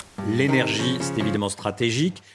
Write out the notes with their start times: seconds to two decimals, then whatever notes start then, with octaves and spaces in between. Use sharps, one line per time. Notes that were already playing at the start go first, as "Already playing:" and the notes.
0.18 G2
0.48 C3 D#3
0.79 C#3 F3
1.00 C#3 F3
1.20 C#3 F3